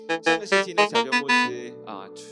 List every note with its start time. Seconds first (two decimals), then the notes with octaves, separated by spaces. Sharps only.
0.09 E3
0.27 E3
0.52 G3
0.78 G#3
0.95 A#3
1.13 B3
1.29 B3